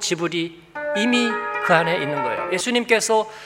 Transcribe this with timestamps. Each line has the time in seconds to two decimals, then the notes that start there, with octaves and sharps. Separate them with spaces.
0.75 D4
0.95 G#5
1.13 G#4
1.30 A#4
1.55 A#4
1.69 C#5
1.83 A#5
2.00 D5
2.16 A4
2.37 F3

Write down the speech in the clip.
지불이 이미 그 안에 있는 거예요. 예수님께서